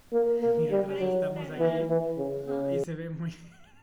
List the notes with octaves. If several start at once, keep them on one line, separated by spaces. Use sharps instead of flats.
A#3
A#3
G3
F#3
E3
E3
C#3
C#3